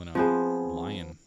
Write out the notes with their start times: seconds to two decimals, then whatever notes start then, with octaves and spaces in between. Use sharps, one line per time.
0.15 F3 B3 C4 G#4 C5